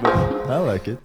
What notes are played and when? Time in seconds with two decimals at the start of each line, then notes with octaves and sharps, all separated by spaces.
0.05 F3 G#3